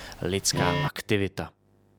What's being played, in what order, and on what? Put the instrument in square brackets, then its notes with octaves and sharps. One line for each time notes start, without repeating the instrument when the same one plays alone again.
[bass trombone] F2 [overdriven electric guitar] D3 B5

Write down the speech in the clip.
lidská aktivita.